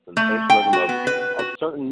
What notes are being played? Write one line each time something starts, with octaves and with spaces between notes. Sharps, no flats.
A3
G5
F#4
B3
B4
F#4